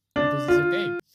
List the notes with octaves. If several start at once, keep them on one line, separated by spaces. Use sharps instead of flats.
D4
F4